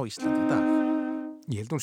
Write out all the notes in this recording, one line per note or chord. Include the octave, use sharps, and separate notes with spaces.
C4 D#4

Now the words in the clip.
Ísland í dag? Ég held hún